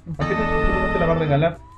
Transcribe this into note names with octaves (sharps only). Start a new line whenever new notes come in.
E2 G#3 D4 A4 D#5 A5